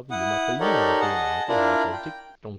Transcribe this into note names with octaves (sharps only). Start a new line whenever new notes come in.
E4 F#5 D#6
D#4 G4 A4 A#4 C#5 D5
G#4 D#5 F#5 A5
D4 E4 F4 A#4 D5
G5